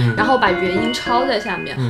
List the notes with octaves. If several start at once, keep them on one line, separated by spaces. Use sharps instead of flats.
F#6
C4 D#4
F#7
C#4 F4 C7
F4 C7
D#4 F#4
F#7
C#4 F4 G#6
G#6
D#7